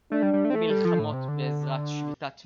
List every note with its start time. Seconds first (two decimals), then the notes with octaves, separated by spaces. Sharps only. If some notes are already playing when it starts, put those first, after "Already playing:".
0.11 A3 D4
0.22 G3
0.33 G3
0.45 A3
0.50 C4
0.55 A3 A4
0.70 G3
0.85 F3
0.99 A2
1.13 C3
1.28 D3